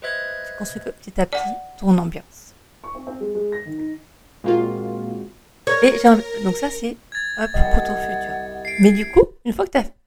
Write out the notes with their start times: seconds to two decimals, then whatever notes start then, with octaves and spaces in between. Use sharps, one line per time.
0.02 B4 C5 D#5 E5 F#6 G#6
1.33 D5 F#5
2.84 C#6
2.95 C4
3.07 C4
3.20 G#3
3.35 G#3
3.52 A#6
3.66 D#3
3.78 D#4
4.44 A#2 G#3 A#3 C4 F4 F#4
5.67 A#4 C#5 A#6
7.12 G#6 A6
7.54 C2 G3 D#5 F#5
8.65 C7 D7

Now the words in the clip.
tu construis petit à petit ton ambiance. Et donc ça c'est pour ton futur. Mais du coup, une fois que tu as